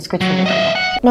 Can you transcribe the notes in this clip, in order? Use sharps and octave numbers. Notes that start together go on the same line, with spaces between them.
F#3
D#5 E5
F#5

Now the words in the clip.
ce que tu veux d'ailleurs. Mais